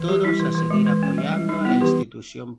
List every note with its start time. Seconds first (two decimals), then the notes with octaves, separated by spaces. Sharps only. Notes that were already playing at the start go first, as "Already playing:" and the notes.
Already playing: E3
0.08 G3 G4
0.24 G3 E4
0.40 E3
0.55 E3
0.70 G#3
0.86 E3
1.03 C#4
1.18 G3
1.33 G3
1.49 G3 D#4
1.65 B3 E4
1.81 E3 G4